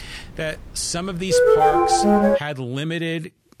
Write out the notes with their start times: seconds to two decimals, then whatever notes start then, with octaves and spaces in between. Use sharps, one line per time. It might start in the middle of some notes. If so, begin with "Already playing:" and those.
1.30 B4
1.46 A4
1.59 G5
1.73 F4
1.88 G5
2.02 G#3
2.22 C#5